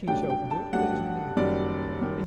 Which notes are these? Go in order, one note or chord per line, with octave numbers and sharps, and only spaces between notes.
A1 G2 F#3 A3 D4 G5
G5
A5
A1 G2 F#3 A3 D4 F#5
F#1 F#2 D#3 G3 D5
D#3 G3